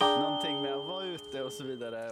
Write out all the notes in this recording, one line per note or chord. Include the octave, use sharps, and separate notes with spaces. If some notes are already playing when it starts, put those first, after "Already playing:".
D4 G#4 G5 A#5 D6 D#6 G7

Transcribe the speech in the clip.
någonting med att vara ute och så vidare.